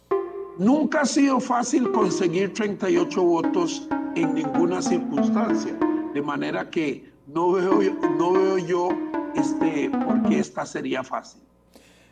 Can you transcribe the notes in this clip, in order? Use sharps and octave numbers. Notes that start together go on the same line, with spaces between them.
F4 G4
G4
F#4
D#4 F4
D4 E4
C#4 D#4
C#4 D#4
C4 D4
C4
B3 C#4
A#3 C4
A3 B3
D4 E4
D#4 F4
D4 E4
D#4 F4
D#4 F4
D#4 F4
D4 E4
C#4 D#4
C#4 D#4
B3
C4
A3 B3
G#3 A#3